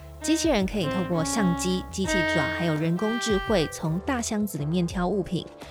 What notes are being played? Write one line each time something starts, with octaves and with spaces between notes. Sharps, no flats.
D#4
C4
C#4
D#4
G4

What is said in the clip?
机器人可以透过相机、机器爪还有人工智慧，从大箱子里面挑物品。